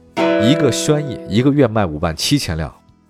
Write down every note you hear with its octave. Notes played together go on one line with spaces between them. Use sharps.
F#3 E4 G#4 A4 B4 D5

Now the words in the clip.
一个轩逸一个月卖五万七千辆。